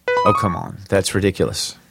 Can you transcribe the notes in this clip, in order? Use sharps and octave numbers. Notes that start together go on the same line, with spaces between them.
B4
B5
D#6
C#6